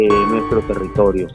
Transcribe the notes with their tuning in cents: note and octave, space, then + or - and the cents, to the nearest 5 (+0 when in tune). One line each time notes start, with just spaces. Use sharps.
D3 +35 A4 +0 C#6 +0